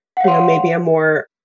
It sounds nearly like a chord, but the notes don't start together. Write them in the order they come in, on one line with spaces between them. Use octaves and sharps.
F#5 F5 C#5 C6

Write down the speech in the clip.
you know, maybe a more